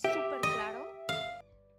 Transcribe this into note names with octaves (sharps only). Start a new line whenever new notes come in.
G4 E5
D#5
F5